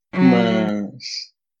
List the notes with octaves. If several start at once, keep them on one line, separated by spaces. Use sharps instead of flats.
F#3